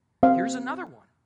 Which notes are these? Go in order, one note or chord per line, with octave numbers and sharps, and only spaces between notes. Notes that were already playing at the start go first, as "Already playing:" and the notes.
C4 F5